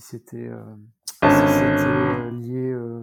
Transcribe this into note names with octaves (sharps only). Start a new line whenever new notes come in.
G#1 D3 C#4 A5